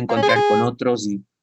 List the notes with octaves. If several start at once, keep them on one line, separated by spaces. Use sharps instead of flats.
A#3
C#4
G#4
C5
G#4